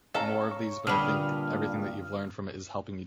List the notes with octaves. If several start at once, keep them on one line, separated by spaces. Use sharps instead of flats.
C#4 A4 F5 A#5
C#6
G2 A#2 D3 G3 D#6 F6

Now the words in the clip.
more of these, but I think everything that you've learned from it is helping you